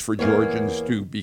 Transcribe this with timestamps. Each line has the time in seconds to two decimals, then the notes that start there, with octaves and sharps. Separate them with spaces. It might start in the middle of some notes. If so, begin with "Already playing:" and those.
0.19 E2 A#3 B3 C#5